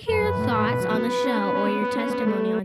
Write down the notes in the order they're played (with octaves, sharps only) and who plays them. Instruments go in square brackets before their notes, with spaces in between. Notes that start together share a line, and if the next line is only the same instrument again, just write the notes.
[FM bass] F#2 [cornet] B4
[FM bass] F#2
A2
A2
B2
F#3
B3
B3
C#4
B3
C#4
B3
B3
C#4
B3
A3